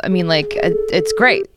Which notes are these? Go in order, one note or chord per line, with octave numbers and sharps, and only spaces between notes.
G#4
A4
G4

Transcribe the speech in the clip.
I mean, like, uh, it's great.